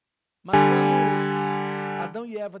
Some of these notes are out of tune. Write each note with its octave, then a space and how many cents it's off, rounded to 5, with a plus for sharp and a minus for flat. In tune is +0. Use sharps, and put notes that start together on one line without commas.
D3 +0 G3 +0 G#5 +0